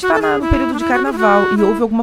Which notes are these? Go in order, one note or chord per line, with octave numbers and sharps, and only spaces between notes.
F#4
A4
G#4
E4
D4
E4
F#4
G#4
E4
F#4
E4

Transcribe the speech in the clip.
está no período de carnaval e houve alguma